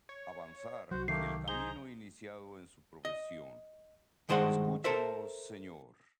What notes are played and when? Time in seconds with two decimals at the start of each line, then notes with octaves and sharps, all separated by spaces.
0.09 C#5
0.91 C2 F#3 F#4 C5
1.08 D#3 A3 A#3 G4 C7
1.48 D#4 G#4 C5 A#5 G7
3.05 D#5
4.29 G2 D#3 G#3 C5 D#5 F#5
4.84 A4 A#4 C5 E5